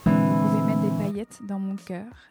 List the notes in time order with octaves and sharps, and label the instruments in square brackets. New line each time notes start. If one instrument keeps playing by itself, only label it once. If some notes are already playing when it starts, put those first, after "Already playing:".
[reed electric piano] A#2 D3 D4 [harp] E3 [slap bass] G#3 A#3 C4